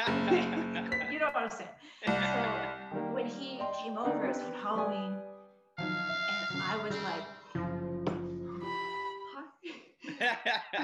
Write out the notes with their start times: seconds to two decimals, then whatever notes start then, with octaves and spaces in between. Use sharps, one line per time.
0.07 F#1
0.92 B6
2.07 C2
2.91 D#3 G3 A#3
3.59 D5 D#5 G5 C6
4.04 D3 A#3 C4 D4 D#4
4.22 B3 C4 G4 B4
4.75 G3 B4 D5 G#5 D#6
5.78 F3 F#3 D#4 F5
6.09 E5
6.50 G1 F#3
6.90 G3 G#3 C4
7.55 F#1 F3 A#6
8.63 G4 B5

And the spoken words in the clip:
you know what I'm saying. So when he came over, it was on Halloween, and I was like, "Hi." you